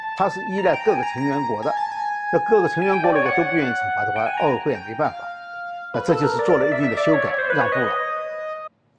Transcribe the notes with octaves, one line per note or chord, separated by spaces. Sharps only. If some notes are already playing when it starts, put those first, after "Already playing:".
Already playing: A5
A#5
G5
G#5
A#5
A#5
A#5
G#5
A5
G#5
G#5
G5
D5
C#5
F#5
G5
G#5
A#5
G5
F5
B4
A4
A#4
D5
D5
D5
E5
E5
D5
C#5
C#5
C5
B4
C#5
D#5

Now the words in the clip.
它是依赖各个成员国的，那各个成员国如果都不愿意惩罚的话，奥委会也没办法，那这就是做了一定的修改让步了。